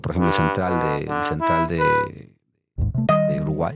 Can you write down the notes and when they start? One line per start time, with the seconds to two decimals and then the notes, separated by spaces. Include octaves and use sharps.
0.17 G2
0.66 B2
1.08 D3
1.41 E4
1.79 B4
2.78 A1 D#2 G#2
2.94 C3 A3
3.09 D#3 G3 D#5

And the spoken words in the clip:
por ejemplo, el central de, el central de, de Uruguay,